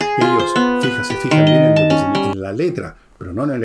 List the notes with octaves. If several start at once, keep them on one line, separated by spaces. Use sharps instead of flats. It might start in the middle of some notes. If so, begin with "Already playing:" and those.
G#4
F4
C5
B3
B4
G4
D#3
D#5
A5
C#4
G3